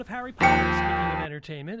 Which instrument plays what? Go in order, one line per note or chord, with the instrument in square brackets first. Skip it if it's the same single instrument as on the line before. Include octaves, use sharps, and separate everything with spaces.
[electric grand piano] D#2 F3 G5 C#7